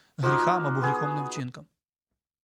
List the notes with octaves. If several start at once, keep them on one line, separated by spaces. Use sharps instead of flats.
F3 A#3 D#4 F#4
B3 G#4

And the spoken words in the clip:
гріхам або гріховним вчинкам.